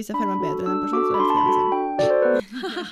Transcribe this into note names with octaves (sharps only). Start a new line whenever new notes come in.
D4 B5
F#4 A4
D4 E6
E6
F#4 A4 D6
B5
D4 C6
A5
B5
F#4 A4
D4 G5
F#4 A4 D5
C5
B3 B4